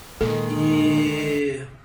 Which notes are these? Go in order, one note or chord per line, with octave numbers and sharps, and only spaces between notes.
A#2 D#3 G#3 A4